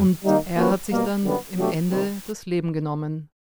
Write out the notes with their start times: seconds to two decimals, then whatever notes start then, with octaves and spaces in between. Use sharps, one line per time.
0.24 D#3 G3 A#3 D#4
0.57 F3 A#3 C#4 F#4 B4
0.91 B2 G3 A#3
1.24 F#2 D3 G3 B3
1.56 B2 F#3 A3 D4 G4
1.90 D2 C3 D#3 G3 C4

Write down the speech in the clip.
Und er hat sich dann im Ende das Leben genommen.